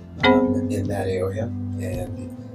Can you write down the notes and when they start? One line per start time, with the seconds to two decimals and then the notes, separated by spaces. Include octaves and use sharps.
0.23 B3 C4 G#4 C5 F#5 B5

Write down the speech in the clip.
um, in that area, and